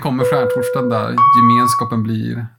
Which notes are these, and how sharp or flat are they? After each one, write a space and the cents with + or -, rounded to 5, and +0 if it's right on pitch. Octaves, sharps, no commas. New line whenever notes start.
B4 +10
C#6 +20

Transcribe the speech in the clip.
kommer skärtorsdagen där gemenskapen blir